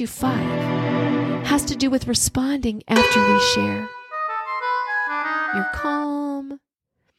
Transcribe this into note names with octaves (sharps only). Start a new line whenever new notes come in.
B2 E3 D4
B4
D#5
A4
C6
B4
G#5
D4
D#4
F#5
D5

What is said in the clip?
you five, has to do with responding after we share. You're calm.